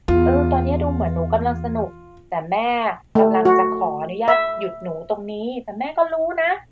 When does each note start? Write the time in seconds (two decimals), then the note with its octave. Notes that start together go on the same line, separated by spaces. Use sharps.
0.08 E2 F4
3.15 A3
3.45 F#4
4.28 E5